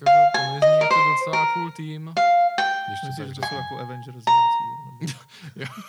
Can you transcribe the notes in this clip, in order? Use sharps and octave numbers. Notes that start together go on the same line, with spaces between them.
F5
G#5
D#5
A#4
C5
A#4
F5
G5
G#5
A#5